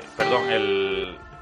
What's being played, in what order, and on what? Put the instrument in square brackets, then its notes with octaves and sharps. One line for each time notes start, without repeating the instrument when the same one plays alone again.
[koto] G4